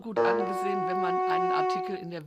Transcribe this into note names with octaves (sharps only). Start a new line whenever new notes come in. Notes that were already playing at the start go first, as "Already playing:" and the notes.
A#2
F#4